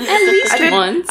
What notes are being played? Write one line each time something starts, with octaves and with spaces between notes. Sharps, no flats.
C7
G#6
G#6
F7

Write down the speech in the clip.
At least I did. once.